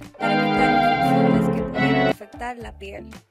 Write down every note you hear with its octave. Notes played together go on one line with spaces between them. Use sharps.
D#3 G#3 B3 F5 G5
C#3 F3 A3 C4
C#3 F#3 A3 C4 E5 F#5